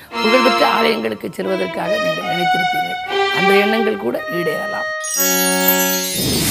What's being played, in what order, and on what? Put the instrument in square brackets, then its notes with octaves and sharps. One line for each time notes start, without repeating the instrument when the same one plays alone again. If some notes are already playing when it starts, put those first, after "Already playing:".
[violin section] A#3 F4 C6 E6
E4
D#5
F#5
G4
[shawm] D#5
[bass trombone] F#3 [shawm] C#4